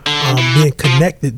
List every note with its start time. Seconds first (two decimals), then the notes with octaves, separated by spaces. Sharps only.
0.07 D3
0.38 E3
0.85 F3